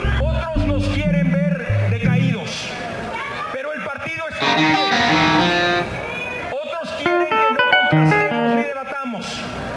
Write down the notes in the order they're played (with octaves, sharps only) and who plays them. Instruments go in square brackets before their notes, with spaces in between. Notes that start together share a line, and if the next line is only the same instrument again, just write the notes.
[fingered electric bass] C2 A2
F1 G2 D4
E3 F#3
G#2
B2 E3 G3
[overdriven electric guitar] C#3 A#3
D#3
G4
A#3 B3
D#3 E3
F3
[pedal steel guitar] F4
A4
B4
F#5
D#3
G#4
A#3